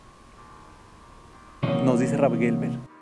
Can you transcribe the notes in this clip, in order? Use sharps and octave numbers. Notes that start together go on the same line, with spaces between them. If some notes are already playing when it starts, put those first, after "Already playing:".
C3 E3 F#3 A#3 C#4 D#4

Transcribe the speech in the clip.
Nos dice Rab Gelber,